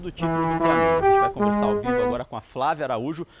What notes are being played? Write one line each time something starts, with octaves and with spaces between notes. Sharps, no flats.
E3
E3
G4
G#3
B3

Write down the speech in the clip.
do título do Flamengo. A gente vai conversar ao vivo agora com a Flávia Araújo.